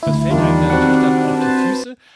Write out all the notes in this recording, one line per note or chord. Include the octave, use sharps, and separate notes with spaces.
D2 E4
E2 D#3 G3 D4 F4
C4 F#4 F#5
B4 C5 A5